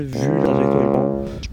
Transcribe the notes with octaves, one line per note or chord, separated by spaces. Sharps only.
C#2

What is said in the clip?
vu la trajectoire qu'elle prend, je